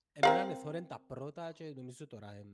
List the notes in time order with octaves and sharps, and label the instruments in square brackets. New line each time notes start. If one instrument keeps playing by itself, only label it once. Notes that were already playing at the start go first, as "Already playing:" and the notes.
[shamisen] C4 A#4 F5